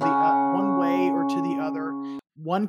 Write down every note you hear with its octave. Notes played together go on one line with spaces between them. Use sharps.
C#3 C#4 F#5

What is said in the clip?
the uh, one way or to the other one